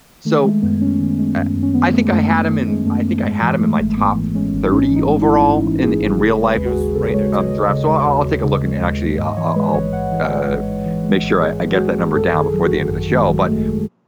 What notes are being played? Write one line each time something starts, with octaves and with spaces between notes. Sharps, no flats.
D#3 A3
G#3 A3
F#2 B3
F#2 C#4
D#3
G#3
F#2
F#2
C#4
D#3 B3
G#3 A3
F#2 A3
F#2 B3
D#3 A3
G#3
F#2 A3
F#2
G#2 G#3
E3
G#3 A3
G#1
G#2 B3
E3
G#3 C#4
G#1
D#4
G#2 C#4
E3
D#4
G#3
E4
G#1
G#2
E3
G#3 G#4
G#1
C#3 G#4
G#3
B4
D#2
F#4
G#4
D#2
C#3 A4
G#3 C#5
D#2 D#5
D#2 D#5
C#3
G#3
D#2
D#2
C#3
G#3
D#2
D#2
G#2 D#5
E3 C#5
G#3 B4
A1 C#5
G#2 F#5
E3
G#3
A1
G#2
E3
G#3
A1
G#2 G#4
E3
F#4
G#3 G#4
A1
F#2 A4
D#3
G#4
F#3
F#4
G#1
F#2
D#3
G#3
F#3
G#3
G#1 A3
G#3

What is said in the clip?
So, uh, I think I had him in. I think I had him in my top 30 overall in in real life it right there too. um, draft. So I'll, I'll take a look and, and actually I'll, I'll uh, make sure I, I get that number down before the end of the show. But